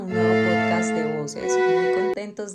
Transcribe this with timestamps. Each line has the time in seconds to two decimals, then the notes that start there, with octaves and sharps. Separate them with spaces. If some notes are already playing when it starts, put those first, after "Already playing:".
0.12 A2 A4 F5
1.39 F#4 B4